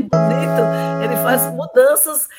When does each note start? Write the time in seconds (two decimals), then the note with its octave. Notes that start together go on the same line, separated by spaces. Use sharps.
0.13 E3 C#4 G#4 E5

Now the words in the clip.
bonito, ele faz mudanças,